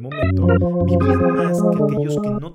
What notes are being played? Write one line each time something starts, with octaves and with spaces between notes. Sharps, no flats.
D#5
F#2 E5
F3
A#4
F3
F#2
C4 G#4
F3
F3
G#3
D3
D3
G#3